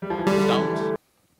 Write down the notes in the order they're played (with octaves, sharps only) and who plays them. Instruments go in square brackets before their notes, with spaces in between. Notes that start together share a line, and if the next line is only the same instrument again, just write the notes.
[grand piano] G3
F3
E3
[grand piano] D3 [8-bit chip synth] G3
[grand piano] D3
E3
G3
A3